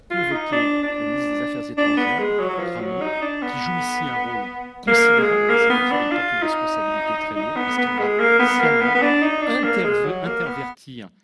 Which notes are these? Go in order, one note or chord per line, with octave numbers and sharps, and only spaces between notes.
F4
D#4
D4
D4
D4
B3
G#3
F#3
F#3
F3
F#3
D#4
D4
B3
A#3
G#3
A#3
B3
D4
F4
D#4
D#4
B3
B3
G#3
A#3
B3
A#3
B3
B3
D4
D#4
D4
A#3
G#3
F#3
A#3
B3